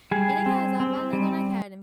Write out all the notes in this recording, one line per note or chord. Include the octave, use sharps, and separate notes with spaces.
G3 G#4
C4
C4
G3